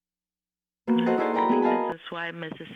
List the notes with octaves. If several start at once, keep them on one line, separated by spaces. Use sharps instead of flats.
A#3 B3 F#4
F#4 A4 C5 D#5 F#5
D#4 E4 G#4 A4 C5 D5
A#4 D5 F#5 G5 A#5 B5
B3 G#4
A#4 D#5 F5 G#5 A5 B5